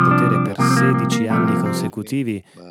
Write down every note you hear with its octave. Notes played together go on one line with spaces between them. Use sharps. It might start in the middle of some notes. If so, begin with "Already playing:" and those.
Already playing: C2 C3 F3
D4
D4
C2 C3 F3 A#3
C4
A#3
A#3
A#3
C2 C3 F3 A3
A#3
C4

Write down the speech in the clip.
potere per 16 anni consecutivi